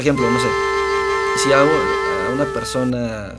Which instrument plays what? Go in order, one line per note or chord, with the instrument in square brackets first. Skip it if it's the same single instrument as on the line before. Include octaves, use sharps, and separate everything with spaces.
[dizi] G4 [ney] A4 [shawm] C6